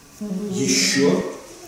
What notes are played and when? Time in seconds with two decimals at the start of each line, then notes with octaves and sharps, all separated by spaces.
0.20 G#3
0.30 F#3
0.39 G#3
0.49 F#3
0.57 G#3
0.65 F#3
0.73 G#3
0.81 F#3
0.89 G#3
0.97 F#3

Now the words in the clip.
еще